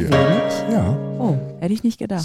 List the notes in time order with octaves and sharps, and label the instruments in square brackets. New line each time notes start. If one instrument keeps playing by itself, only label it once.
[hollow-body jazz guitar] C#3 G3 A#3 D#4 A#4 C#5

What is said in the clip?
So wenig? Ja. Oh, hätte ich nicht gedacht.